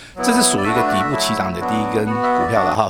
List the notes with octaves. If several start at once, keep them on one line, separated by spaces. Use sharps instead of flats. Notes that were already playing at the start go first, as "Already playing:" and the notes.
F#3 B3 E4
D5
A3 D4 F#4 E5
B4
D5
E5
F#3 A3 E4
F#3 B3 D4 F#4
B3 F#4 F#5
E5
D5
F#3 D4 F#4